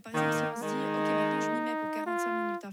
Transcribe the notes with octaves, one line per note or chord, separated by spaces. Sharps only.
D#3 A#3
D#3 G#3 D#4
F4